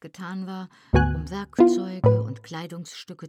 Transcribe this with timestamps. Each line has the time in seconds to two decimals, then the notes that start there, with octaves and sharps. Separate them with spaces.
0.93 G#1 D2 B3 F#4 G#5 F#6
1.59 B3 E4 F4
2.04 A2 B4